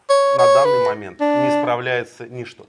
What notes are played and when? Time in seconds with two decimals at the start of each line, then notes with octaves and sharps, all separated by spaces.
0.10 C#5
0.39 C#5
0.65 B4
1.21 D4